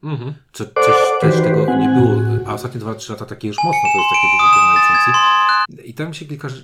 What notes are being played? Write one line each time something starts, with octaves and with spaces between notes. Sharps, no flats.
A4 C5 D5 F#5 D6
D#3 E3 F#4 G4 B4 C5
C4 F#5 G#5
A2 F#4
G#5
C#7
E7
C6
D7
D#6
E7
A6
G#6
C6
F#6